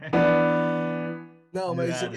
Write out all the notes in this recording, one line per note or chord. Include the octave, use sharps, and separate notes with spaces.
E3 B3 D4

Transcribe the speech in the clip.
Não, mas Irado.